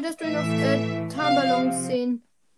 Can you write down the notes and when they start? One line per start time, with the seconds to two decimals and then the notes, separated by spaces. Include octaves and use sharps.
0.23 A2 E3 A3 E5
1.19 C3 F3 C4 F5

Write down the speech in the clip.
dass du ihn auf äh, Tarnballons 10